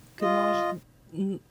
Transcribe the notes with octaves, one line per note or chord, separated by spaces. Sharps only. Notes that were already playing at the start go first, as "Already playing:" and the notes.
F4 D#5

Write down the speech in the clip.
que nós